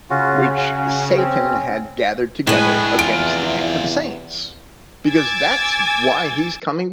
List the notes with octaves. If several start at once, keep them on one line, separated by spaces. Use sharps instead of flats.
C#3 C#4 F4 F#4
C#4 F#4
C4 C#4
A2 C3 G#3 D4 B4 G#5
E2 F4 D7
G#5 D6 E6 G#6 A6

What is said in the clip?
which Satan had gathered together against the camp of the saints, because that's why he's coming